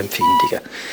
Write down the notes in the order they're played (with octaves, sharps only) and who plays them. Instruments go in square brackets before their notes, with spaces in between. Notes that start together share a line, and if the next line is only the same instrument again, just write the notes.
[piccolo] B5